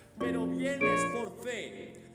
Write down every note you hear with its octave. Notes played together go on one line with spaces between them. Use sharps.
F2 F#4 D5 C#6
A#1 G#4 C#5 D5 E5 D7